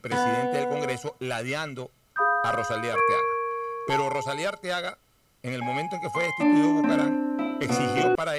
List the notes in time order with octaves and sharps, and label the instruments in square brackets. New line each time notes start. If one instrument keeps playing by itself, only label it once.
[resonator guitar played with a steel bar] B3
[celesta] G#4 F5 B5 D#6 G6
A#4 C#6 G#6 D7
G#4 A5
[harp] G#5
C6
D4
C4
E4
B2
F#4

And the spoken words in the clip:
presidente del Congreso ladeando a Rosalía Arteaga. Pero Rosalía Arteaga, en el momento en que fue destituido Bucarán, exigió para